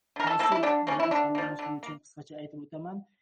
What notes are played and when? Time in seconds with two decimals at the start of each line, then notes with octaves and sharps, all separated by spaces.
0.16 D3 A#4
0.27 A4
0.39 F3 A#3 A4
0.52 E4
0.63 D3 D4
0.87 F3 A#3 C#4
1.00 E4
1.11 D3 D4
1.35 F3 A#3
1.59 D3
1.83 A#3